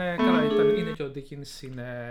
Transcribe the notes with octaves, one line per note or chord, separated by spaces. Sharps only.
A3 B3
D4 G#4